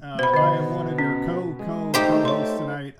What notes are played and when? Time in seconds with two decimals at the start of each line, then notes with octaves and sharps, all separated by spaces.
0.19 B2 C5 B5
0.34 D3 D#5
0.99 C#4
1.59 G#3
1.94 A3 D#4 G4 C5
2.25 C#5 C6